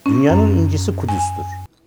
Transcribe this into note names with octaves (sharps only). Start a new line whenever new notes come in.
C#4
F#2
G#5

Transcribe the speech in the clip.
Dünyanın incisi Kudüs'tür.